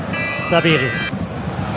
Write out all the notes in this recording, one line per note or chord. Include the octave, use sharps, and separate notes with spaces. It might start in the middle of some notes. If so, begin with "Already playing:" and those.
D6 G#6 B6 D7 E7 F#7
D#7
D#6
F6 G6 D7
D#6 A#6 B6 D#7
G#6 D7 G7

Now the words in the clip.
Sabiri.